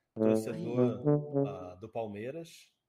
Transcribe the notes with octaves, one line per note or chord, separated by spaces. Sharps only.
A2
B2
D3
C#3